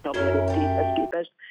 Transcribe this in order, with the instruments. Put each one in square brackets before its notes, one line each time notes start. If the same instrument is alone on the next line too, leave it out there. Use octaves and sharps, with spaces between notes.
[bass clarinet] F#2 [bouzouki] C#4 E4 A#4 [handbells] F#4
[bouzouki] A3 G4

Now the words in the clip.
tavaly előtti évhez képest,